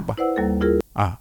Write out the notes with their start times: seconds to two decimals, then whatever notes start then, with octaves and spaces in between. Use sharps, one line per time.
0.17 E4 B4 C5 D5 F#5 E6
0.36 D#2 G3 A#3 A4
0.61 E4 F4 G#4 A#4